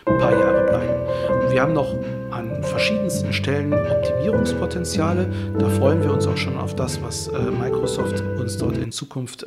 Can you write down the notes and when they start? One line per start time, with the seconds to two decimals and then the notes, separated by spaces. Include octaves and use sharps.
0.07 C2 C3 E3 C5
0.22 D5
0.32 B4
0.37 C5
0.53 D5
0.67 E2 B2 D5
0.88 D5
1.08 C5
1.23 D5
1.29 C2 B2 C5
1.90 C2 B2
2.50 F#2 D3 D5
2.63 C5
2.76 D5
3.12 G2 D3
3.72 E2 B2 D5
3.90 D5
4.03 C5
4.33 E2 B2 B4
4.94 G2 E3
5.55 G2 E3 A4
5.85 B4
6.01 A4
6.15 F#2 D3
6.77 E2 D3
7.26 A4
7.37 C2 B2 G4
7.53 G4
7.68 A4
7.83 B4
7.99 G2 E3 B4
8.59 D2 C3 E3